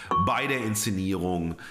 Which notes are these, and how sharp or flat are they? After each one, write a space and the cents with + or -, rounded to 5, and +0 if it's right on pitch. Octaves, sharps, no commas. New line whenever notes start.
C#6 +0